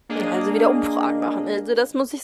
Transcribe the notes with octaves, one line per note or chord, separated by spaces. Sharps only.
A#3 D4 G#4 D#5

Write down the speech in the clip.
Also wieder Umfragen machen. Also das muss ich